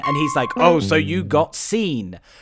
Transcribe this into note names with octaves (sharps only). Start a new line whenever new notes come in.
C6 C#6
B3 B4
G2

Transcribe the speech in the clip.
and he's like, "Oh, so you got seen?"